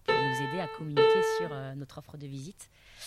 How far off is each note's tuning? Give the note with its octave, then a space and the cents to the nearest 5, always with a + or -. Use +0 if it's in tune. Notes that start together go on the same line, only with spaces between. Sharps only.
A4 +10
A4 +10